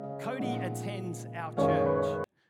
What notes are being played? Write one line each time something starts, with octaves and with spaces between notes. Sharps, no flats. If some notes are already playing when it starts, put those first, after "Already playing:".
Already playing: C#3 G#3 D#5
A#2 F3 G#3 B3 D#4 D#5 F#5
F#2 D#3 G#3 C#4 C#5 F5
B4
C#5